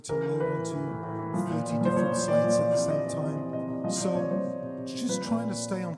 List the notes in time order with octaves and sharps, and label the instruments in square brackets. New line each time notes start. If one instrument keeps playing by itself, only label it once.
[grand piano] E3 A#4
E3
E3 B4
A2
E3
A2
A2
E3
F3
A#2
A#2
F3 C5
F3 C#5
F3
A#2 D5
F3
E3 D5
C3
E3 D#5
E3
C3 D#5
C3
C3 D#5
C3
F3 D#5
C3 D5
F3 C#5
F3 C5
C3
C3
C3
C3
F3 B4
A#2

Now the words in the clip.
to load onto 30 different sites at the same time. So just trying to stay on